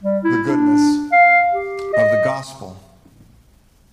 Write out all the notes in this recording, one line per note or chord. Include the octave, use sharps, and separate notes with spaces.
G3
E4
D4
F5
G4
D#5